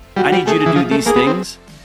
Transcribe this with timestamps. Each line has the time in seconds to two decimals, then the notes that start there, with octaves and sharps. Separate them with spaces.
0.17 G3 F#4
0.32 G3
0.47 A3 G#4
0.66 E3
0.76 F3
0.91 A3
1.06 A#3 G#4
1.16 B3
1.27 C4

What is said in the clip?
I need you to do these things.